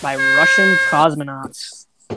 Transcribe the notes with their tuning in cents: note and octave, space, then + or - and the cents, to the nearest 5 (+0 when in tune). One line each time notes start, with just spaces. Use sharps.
C5 +40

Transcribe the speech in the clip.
by Russian cosmonauts.